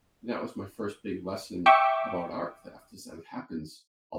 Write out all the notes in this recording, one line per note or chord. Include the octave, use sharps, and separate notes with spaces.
E5 G5 C#6 D6